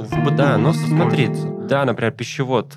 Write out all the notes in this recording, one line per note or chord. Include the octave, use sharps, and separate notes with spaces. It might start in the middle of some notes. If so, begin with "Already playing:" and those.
D#3 A#3 F4
A#2 G3 A3